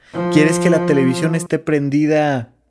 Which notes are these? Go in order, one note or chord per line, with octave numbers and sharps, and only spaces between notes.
F3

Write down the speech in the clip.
¿Quieres que la televisión esté prendida